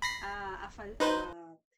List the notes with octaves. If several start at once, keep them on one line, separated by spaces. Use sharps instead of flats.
B5 A#6 C7
D#4 B4 C5